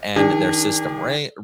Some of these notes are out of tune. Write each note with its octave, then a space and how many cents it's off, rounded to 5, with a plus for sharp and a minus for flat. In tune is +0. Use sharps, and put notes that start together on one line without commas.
D#3 +20 D4 +0 G#4 -40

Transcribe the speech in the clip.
and their system Ra-